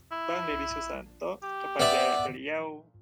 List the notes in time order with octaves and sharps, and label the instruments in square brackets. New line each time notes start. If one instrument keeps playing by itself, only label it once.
[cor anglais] E4
G4
[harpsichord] B3 D5 E5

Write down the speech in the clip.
Bang Dedi Susanto kepada beliau